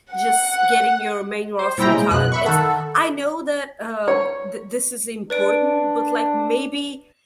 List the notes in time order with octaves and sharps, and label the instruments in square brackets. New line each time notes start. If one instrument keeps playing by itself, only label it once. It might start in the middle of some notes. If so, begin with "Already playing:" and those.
[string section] F#5
[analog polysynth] C5
A#2 G3 E4 G5 A#5
C#3 G#3
F#2 B2 D#5 F#6
E5 B5 C#6
D#3 A4 F#5
[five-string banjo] C#5
[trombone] D4 [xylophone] B4 D5 D7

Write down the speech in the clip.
just getting your main roster talent. It's I know that uh, th- this is important, but like maybe